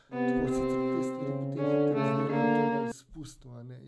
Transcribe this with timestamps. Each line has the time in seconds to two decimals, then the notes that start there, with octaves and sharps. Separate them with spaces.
0.12 C3 B3
0.49 C4
1.21 C#3
1.58 D3 C#4
1.93 C#3 A3
2.30 D3 A#3